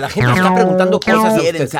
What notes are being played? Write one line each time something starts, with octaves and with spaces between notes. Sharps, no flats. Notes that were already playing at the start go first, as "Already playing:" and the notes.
B2
F#3
A3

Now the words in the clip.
La gente A está ver, preguntando ¿qué cosas a quieren usted.